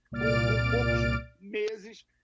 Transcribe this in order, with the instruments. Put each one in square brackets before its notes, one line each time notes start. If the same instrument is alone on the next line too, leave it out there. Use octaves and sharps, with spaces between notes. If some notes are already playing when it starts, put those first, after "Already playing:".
[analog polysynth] C2 A#2 D5 F6 A6 D7